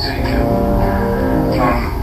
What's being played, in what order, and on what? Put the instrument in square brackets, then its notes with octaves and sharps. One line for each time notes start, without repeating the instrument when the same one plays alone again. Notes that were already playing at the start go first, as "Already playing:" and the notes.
[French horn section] A#2 [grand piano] C4
[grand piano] D3
G3
G2
G3
A#3
[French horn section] A#2 [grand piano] C4
[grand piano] D#3
C4